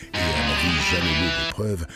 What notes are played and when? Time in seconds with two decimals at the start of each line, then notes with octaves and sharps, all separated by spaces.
0.15 G#2
0.36 A#2
0.47 G#3
0.58 G3
0.69 G#3
0.81 G3
1.02 E3